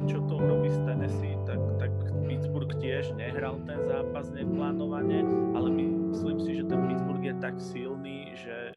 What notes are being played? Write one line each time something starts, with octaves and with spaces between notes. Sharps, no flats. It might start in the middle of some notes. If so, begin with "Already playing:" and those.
Already playing: D2 D3 G3
D2 D3 G3 B4
G2 D3 A3
G2 D3 A3 C5
D2 D3 A3 B4
B4
D2 D3 A3 A4
B4
B4
B4
E2 B2 A3 A4
A4
B4
E2 B2 A3 C5
A2 F#3 A3
A2 F#3 A3 G4
F#4
G4
G4
F#2 E3 A3
F#2 E3 A3
C3 F#3 F#4